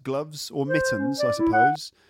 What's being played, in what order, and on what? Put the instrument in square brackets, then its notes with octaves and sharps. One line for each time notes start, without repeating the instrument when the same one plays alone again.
[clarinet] C5
C#4
D5
E4
F#5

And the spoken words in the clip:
Gloves or mittens, I suppose.